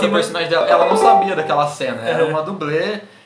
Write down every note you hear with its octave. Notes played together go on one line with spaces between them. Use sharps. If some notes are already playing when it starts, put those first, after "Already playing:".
Already playing: A4
D5
C#5
B4
A4
G4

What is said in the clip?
do personagem dela. Ela não sabia daquela cena, era uma dublê